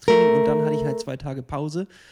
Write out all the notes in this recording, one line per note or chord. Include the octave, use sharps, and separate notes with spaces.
A3 A#4